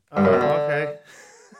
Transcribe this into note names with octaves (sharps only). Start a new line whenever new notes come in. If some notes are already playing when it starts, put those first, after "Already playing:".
G2
F#2
B2
D3